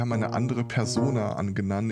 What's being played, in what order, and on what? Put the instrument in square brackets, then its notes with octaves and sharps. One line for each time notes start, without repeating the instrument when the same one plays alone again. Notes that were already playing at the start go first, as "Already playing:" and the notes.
[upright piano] A#2
B2
A#2
B2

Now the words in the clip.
haben eine andere Persona angenannt.